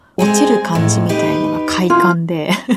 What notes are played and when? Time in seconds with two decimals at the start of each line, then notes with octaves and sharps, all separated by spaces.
0.19 G#3 C4 G#4
0.75 F2 A2
1.09 D#4 G4 B4
1.90 E3 F4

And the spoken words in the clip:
落ちる感じみたいのが快感で。